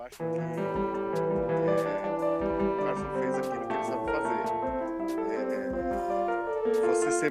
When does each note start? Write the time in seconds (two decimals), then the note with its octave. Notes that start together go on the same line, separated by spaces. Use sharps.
0.20 A#2 E3
0.38 E3
0.57 A2 G3
0.76 G3
0.94 G3
1.13 E3
1.31 A#2 G3
1.49 E3
1.68 G3 D5
1.86 D4
2.04 E3 D4
2.22 D5
2.41 G3
2.59 G3
2.78 D3 D5
2.96 G3
3.15 C4
3.34 G4
3.52 A#2 G4
3.70 A3
3.88 A2 A3
4.08 A#4
4.25 A#2 A3
4.44 A3
4.62 C4
4.81 E4
4.99 G3 E4
5.18 A4
5.36 C4
5.55 C4
5.73 C4 F4
5.91 G3
6.10 D5
6.28 A#4
6.46 A4 D5
6.65 A#3
6.83 F4
7.02 F4